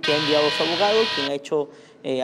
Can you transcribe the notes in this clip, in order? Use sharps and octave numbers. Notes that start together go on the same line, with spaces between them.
D#4 B4